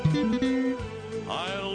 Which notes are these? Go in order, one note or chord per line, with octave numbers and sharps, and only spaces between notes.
D#3
D4
A3
B3
C4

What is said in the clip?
I'll